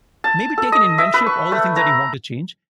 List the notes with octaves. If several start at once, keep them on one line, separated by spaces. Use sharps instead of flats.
A5
A4
D#5
E5
B4
C#6
A3
A#5